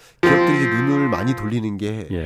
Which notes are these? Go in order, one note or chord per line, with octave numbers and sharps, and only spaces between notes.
F3 C4